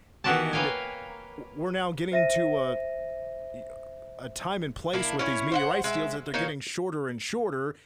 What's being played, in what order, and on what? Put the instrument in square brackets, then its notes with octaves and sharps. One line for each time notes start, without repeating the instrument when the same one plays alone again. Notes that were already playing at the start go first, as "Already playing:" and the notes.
[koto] E3 B3 E4 F#4 G4 A5
A#3 B4 C#5 F5 G5 G#5
[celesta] C5 E5 A#6 D#7
[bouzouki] A#3 D4 E4
C#4 E4 C#5
C5 E5 F#5
G#3 E5
A#3 D#4 C#5